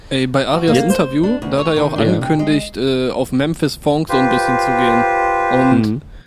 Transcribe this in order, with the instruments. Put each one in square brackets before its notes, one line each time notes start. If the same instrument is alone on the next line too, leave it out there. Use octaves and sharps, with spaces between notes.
[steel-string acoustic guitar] F#4
A#3
C5
D4
D2
C#5
D#3
D4
C3
G#3
[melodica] F4 G4 B4 C5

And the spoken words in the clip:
Ey, bei Arias Jetzt- Interview, da hat er ja auch Ja. angekündigt, äh, auf Memphis Funk so ein bisschen zu gehen. Und Mhm.